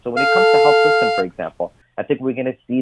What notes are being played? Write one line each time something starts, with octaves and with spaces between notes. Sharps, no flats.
A4 F5 F6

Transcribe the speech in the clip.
So when it comes to health system, for example, I think we're going to see